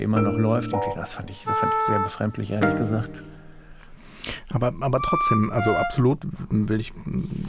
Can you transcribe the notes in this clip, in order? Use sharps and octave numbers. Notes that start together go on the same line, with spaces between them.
A2 D4 A#4 E6 D7
B4 D5 F#5 G#5 A#5
A4
G2 D#3 F5
D6
F5